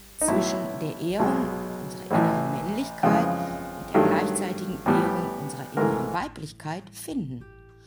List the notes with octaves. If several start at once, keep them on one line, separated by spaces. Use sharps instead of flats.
D#4
B1 A2 F#3 E4
B1 B2 G#3
A1 A2 E3 E4
F2 C#3 E3 G#3
G2 D#3 F#3 A3
A2 E3 G3 B3
G#2 E3 A3 A#4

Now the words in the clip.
zwischen der Ehrung unserer inneren Männlichkeit und der gleichzeitigen Ehrung unserer inneren Weiblichkeit finden.